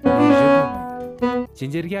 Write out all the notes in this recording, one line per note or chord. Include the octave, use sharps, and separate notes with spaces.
B3 C#4
D4
C#4
B3